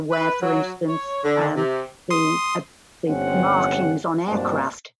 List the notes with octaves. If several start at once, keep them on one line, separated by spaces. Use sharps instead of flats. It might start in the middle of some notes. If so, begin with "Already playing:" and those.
B4
F#3
C#5
D3
C3
C6 D#6
G1 F2 C3 C4 C#4 F#5
G2 B2 F3 A#3 C4 D4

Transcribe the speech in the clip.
where, for instance, um, the uh, the markings on aircraft